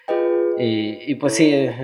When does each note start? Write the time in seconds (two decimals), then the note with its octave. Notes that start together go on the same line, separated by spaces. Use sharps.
0.08 F4 G#4 B4 D#5 G5
1.25 E4 A4 C#5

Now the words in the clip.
y, pues sí,